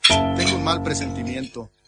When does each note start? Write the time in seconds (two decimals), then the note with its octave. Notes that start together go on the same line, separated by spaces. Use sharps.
0.10 F#1 E5 A5 D7 G7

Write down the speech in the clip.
Tengo un mal presentimiento.